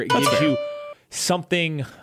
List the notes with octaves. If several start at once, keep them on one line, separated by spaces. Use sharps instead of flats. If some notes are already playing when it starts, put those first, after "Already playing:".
B4
D5